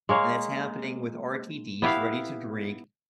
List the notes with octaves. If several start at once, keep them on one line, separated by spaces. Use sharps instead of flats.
G#3 A#3 C#5 F5
B3 E4 G4 F5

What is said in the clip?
and that's happening with RTDs, ready to drink,